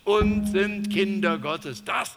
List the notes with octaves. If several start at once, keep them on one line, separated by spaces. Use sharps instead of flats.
G#3